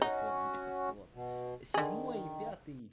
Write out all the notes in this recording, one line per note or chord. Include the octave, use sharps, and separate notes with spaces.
C#4 D#4 F#4
B2
D3 D#3 G#4